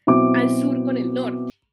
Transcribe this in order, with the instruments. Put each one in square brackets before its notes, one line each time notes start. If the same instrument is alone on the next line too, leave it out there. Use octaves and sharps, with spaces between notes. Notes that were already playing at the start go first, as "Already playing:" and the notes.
[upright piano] B2 F#3 C4 E4 D6